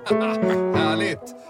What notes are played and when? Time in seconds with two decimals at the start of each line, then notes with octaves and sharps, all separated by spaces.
0.10 A3
0.42 F#3
0.74 A2